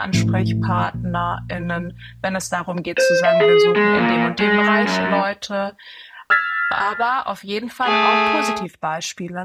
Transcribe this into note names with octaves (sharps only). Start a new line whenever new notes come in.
A1 A2 F3
A#1
C5
E5
G#4
G#3
A#2
G#3
F#2
E6 F6 G#6 A6 B6
A3 G#4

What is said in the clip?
AnsprechpartnerInnen, wenn es darum geht zu sagen, wir suchen in dem und dem Bereich Leute. Aber auf jeden Fall auch Positivbeispiele.